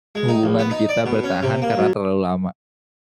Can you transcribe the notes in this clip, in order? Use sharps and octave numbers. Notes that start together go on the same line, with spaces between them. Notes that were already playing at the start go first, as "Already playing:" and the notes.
G#3
D#4
A#1
B3
D#4
D5
B2
C#4
C3
A#3
F#2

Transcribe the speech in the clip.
hubungan kita bertahan karena terlalu lama.